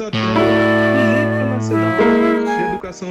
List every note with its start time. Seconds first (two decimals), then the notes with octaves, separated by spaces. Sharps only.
0.14 A2
0.36 E4 F#4 D5
1.70 E4
1.98 G#3 A#3
2.47 G#5